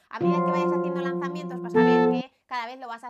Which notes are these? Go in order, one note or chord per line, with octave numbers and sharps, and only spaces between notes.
F3 F#3 F4
F3 B3 A4